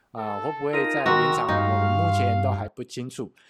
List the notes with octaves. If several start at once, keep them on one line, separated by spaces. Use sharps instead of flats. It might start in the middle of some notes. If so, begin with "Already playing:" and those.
A4
D#4 F4 A#4 A#6 D#7
D#3 F#4 A#4 G5 A#5 C6 C#6 E6
G2 D#4 F5